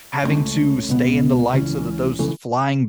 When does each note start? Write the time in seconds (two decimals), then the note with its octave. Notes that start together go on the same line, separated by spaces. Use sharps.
0.23 C#2 C#3 A3 C#4
0.89 C#2 B2 B3
1.53 C#2 C#3 E3 C#4
2.19 C#3 E3 A3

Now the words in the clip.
having to stay in the light so that those flying